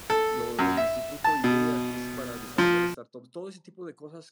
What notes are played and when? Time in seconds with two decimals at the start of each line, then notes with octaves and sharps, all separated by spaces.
0.10 A4
0.59 F#2
0.77 E5
1.24 A5
1.44 B2
2.58 F3